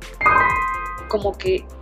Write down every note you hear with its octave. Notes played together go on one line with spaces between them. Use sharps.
C6 D#6 G6 B6 C7